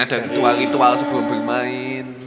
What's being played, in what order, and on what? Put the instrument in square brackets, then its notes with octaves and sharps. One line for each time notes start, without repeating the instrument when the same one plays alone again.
[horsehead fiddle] C#4 D4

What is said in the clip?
ada dari- ritual-ritual sebelum bermain